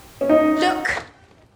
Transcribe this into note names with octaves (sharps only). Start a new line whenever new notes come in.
C#4
D#4